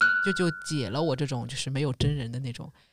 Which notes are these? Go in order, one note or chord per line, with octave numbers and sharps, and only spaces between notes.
F6 F#6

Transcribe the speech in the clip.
就就解了我这种就是没有真人的那种